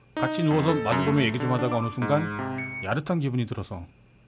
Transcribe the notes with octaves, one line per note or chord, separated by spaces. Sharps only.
D#4
F2
A4
F#2
A3
D3
D4
D6
G#2
C3
C#7